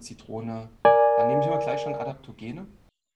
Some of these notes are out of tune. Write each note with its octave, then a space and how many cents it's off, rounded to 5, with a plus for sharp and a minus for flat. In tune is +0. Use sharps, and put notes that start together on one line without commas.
A#4 +0 D5 +0 G#5 -5